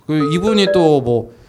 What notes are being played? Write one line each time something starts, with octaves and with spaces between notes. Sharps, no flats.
A4
B4
D5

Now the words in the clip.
그 이분이 또뭐